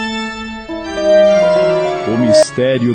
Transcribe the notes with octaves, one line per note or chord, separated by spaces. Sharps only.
E4
D#5
B4
F#3
F5
D#4